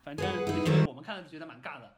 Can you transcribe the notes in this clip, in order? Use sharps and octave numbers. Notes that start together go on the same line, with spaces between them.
G#4 B4 F#5
D#4 E4
D#3 F#3 G3 A3 C5